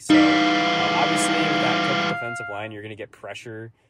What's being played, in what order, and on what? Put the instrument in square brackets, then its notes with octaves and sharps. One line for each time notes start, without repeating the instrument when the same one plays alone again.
[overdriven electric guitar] E3 G3 [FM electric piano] D#4 B6 [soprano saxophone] F5